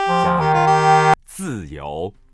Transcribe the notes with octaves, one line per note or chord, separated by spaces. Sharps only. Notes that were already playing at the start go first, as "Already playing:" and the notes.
Already playing: G4
F3
F3
D#3 G4
F4
G4